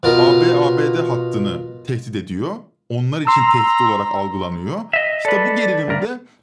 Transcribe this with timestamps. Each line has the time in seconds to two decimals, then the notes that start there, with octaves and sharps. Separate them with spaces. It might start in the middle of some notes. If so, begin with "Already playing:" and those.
0.03 B2 F4 A#4
3.27 A#5 C6 E6
4.93 D#5 E5
5.25 A4 B4 D5
5.88 D2 G2 A#4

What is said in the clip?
AB-ABD hattını tehdit ediyor. Onlar için tehdit olarak algılanıyor. İşte bu gerilimde